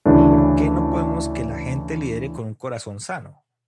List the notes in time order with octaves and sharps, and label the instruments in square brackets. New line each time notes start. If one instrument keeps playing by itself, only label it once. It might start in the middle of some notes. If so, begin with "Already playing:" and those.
[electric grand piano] D2 C#3 E3 A3 D4